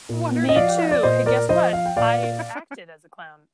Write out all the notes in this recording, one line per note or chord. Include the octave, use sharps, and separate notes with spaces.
A#2
D#5
F3 D5 F5
D5
A#2 C5 D#5
A#4 D5
F3 C5 D#5
F5
G5
A#2 D5 F5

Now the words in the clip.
What are Me the odds?" too. Hey, guess what? I acted as a clown.